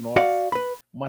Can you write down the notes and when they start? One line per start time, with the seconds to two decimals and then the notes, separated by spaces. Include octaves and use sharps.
0.16 F#4 D5 F5 F#5
0.52 B4 B5